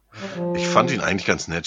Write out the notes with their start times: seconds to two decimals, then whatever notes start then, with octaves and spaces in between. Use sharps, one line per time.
0.14 A2
0.21 G3
0.27 C#3
0.34 F3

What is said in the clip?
Ich fand ihn eigentlich ganz nett.